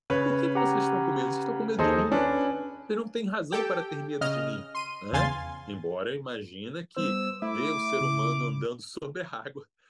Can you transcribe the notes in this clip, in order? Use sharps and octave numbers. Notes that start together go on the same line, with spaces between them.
C#3 B4 C#5
G4 F#5 A#5
D#2 D#4 G#4 A4 C5 D#5
C#4 D4 B4
G4 A4 G5
C#3 D#5 F6
C6 D#7
E2 C#3 F5 G#5 C6 A6
G3 B3 C5 E6
A3 E4 D6
C#3